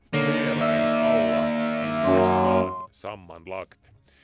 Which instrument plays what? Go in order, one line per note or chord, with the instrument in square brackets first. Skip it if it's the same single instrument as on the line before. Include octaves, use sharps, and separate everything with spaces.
[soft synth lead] D3 [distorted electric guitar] A#3 D#4 [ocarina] C#5
[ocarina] D5 [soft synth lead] E5
[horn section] F#2 [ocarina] C6